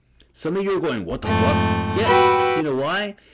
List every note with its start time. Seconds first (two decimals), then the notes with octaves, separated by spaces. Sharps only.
1.23 F2 G#2 A3 G6
2.04 F#4 G4 B4 G5 B5 E6